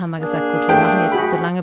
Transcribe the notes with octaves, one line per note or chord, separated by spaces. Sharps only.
A#3 D4 G#4
A3 G4 G5
F#4 G#4 B5